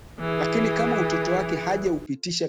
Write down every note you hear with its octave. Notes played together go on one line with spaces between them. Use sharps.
E3 G#4